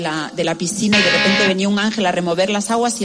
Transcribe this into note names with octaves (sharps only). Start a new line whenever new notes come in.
G#3 C#4